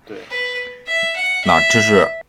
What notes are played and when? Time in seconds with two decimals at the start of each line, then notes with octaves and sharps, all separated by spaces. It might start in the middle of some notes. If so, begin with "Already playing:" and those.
0.30 B4
0.87 E5
1.16 F#5
1.45 E5